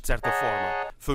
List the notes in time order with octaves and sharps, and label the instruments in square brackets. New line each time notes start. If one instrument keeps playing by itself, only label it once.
[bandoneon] G#4 C#5 D#5 F#5 A5 A#5